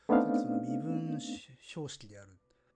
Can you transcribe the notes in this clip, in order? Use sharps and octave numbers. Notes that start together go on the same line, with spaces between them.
A3 B3 C4 D4 D#4 F5